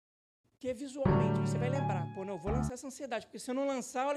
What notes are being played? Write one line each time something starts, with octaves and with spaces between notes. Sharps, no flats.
A2 D3 F#3 G3 A3
G#5
D2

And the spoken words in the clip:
que é visualmente. Você vai lembrar, pô, não, vou lançar essa ansiedade, porque se eu não lançar, olha